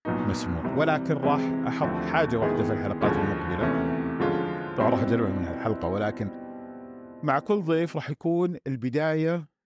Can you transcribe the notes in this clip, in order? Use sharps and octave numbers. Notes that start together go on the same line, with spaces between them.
C2 A#2 F#3 B3 D#4
C3 E3 G3 C4
C3 E3 G#3 C4 E4
D#2 D3 F3 A3 C4
D#3 G#3 B3 E4 G#4
D#2 D3 F3 G#3 C#4
E2 C3 E3 A3 C#4
D3 F3 G#3 C#4 F4
B2 G3 C4 E4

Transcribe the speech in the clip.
مسموع. ولكن راح أحط حاجة واحدة في الحلقات المقبلة. طبعا راح أجربها من هالحلقة ولكن مع كل ضيف راح يكون البداية